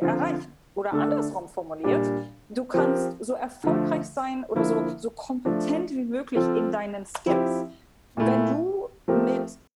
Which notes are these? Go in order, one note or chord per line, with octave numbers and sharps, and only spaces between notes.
D3 F3 C4 F4
D3 A3 D4 A4
A#2 G3 D4 G4
F3 C4 G4 A#4
D3 F3 A3
D3 F3 A#3 E4
F3 A3 D4
F3 C4 F4 A4
F3 C4 E4 G4
A#2 A3 E4
F3 A3 C4 G4 A#4